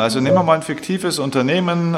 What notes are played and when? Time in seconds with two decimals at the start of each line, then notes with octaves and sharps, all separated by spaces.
0.08 A3
0.23 A2
0.29 C#5